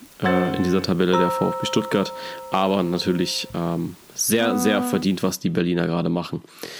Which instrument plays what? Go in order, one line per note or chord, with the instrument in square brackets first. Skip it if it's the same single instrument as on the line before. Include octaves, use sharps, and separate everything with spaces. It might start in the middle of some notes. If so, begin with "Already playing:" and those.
[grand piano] F#2 C5 F#5 E6 A6
[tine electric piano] C5 A#5 E6
[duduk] B3